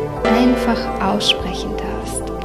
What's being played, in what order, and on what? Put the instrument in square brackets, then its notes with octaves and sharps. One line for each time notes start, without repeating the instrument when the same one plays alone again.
[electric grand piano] A#3 G4 D5 E5